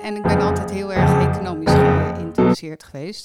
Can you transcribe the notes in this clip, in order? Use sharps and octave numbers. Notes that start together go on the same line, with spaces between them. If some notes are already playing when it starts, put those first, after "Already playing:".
Already playing: G#4
F#1 F2 C#3 F3
F#1 F2 C#3 F3
F#1 F2 C#3 F3
B2 F#3 A4